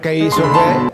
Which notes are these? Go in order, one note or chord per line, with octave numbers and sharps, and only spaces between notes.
G#3
D3 C6
B5
D3 A5 C6
B2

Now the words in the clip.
que hizo fue